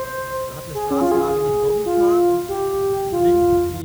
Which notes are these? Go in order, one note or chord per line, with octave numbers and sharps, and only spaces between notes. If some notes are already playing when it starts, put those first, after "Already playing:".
Already playing: C5
G#4
C#4
F4
G#4
F4
G4
F4